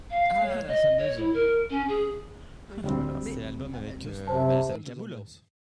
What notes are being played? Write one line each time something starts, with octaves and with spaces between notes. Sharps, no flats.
F5
C#5
D#5
C#5
E4
A#4
C#4
G#4
D2 G3 C4
C3 C5 A5